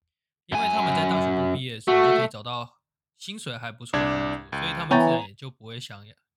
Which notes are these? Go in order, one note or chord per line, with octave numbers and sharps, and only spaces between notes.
F#2 G#5
A3 F#4
C2 D4 G#6
C#2
E3 B3 C#5 G5 G#5 A#5 A6